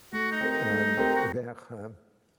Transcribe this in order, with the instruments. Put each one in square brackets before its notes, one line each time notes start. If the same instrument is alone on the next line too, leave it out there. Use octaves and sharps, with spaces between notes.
[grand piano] A3 [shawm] F#4
[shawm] D#4
[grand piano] C4 G4 A#4
[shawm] D#4
[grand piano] A3
C4 G4 A#4
[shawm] F#4